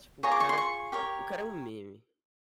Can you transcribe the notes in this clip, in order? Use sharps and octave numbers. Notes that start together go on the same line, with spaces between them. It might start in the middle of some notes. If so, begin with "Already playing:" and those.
F4 G#4 C#5 A#5
D6
C#6
C6
C#6
G4 A#4 C#5